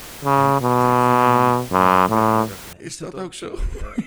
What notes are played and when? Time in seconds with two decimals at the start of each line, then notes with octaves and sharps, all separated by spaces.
0.25 C#3
0.61 B2
1.72 F#2
2.09 A2